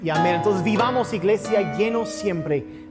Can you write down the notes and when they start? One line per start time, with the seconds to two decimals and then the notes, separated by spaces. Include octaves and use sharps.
0.15 A2 D3 B3 D4 F4 G#4
0.75 G2 D3 G3 B4 C#5
1.45 A3 D5 F#5
1.80 D#5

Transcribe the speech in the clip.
y amén. Entonces vivamos iglesia llenos siempre